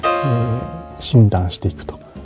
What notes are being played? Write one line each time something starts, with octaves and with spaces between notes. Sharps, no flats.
C#4 F4 C5 D#5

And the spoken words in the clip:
えー、診断していくと